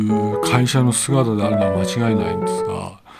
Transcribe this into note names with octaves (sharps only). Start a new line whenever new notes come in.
A2 G#4
G#4 B4
E3
A2
E3
A2 D5
E5
B4 D5
F#3
A2 A4
G#4
A4
F#3 A4
A4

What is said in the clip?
る会社の姿であるのは間違いないんですが